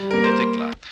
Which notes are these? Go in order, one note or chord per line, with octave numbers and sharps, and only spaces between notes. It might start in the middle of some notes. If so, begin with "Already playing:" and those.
Already playing: G3
A#3 A#4
C5